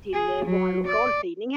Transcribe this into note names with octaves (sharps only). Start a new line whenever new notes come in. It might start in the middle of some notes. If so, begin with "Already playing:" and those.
G#4
F#3
D5